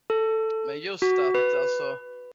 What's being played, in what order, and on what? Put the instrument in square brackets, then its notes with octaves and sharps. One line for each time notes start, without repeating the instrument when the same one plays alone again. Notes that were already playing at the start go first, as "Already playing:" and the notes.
[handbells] A4
F#4
B4